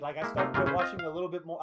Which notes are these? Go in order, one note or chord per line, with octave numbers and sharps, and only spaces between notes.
G#3 A#3 E4
C3 A3 A#3 D#4 F4
G1 C#3 E3 G3 F4 A#4
C#3 C#4 B4 C5
C4 F4 D#5
F5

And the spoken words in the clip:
Like I started watching a little bit more.